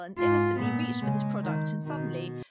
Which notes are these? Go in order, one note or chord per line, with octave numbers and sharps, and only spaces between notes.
G#2 F4
A#2 B3
C#3 G#3
D#3
B2 D#3